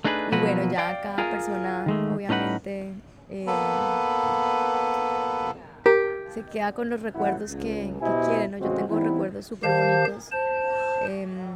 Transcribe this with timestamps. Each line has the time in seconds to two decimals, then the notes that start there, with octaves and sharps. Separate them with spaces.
0.04 A3 D4 D#4 G#4 A4 B4
0.32 B2 F3 F#3 A#3 F#4 B4
0.78 D5 F5 G5
1.18 F4 G#4 A#4
1.86 D#3 G#3 A3
2.29 A2 C#4 D#4 B4 F#5
3.47 A#3 B3 A4 B4
5.86 G4 A#4
7.15 A1 F#3 E4 F#4 F#5
7.48 C#2
8.01 B2 E4 G4 C5 D#5 G#5
8.60 A1 F2 C#3 G#3 C4 F#4
8.90 E3 G3 B3 C4 D#4 E4
9.63 D#3 G4 C5 F5 A5 G6
10.32 C5 A5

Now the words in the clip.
y bueno, ya cada persona obviamente eh, se queda con los recuerdos que, que quiere, ¿no? Yo tengo recuerdos súper bonitos. Eh,